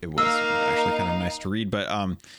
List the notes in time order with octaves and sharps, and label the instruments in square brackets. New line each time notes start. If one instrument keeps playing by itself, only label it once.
[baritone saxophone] A#3 [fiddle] D#4 F5 [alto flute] A#5 [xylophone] E6